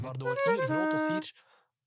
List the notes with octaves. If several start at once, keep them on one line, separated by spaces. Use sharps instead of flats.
B4
C#5
A#4
C5
D#4